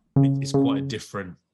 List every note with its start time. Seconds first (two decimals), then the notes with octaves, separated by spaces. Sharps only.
0.16 C#3
0.54 C#3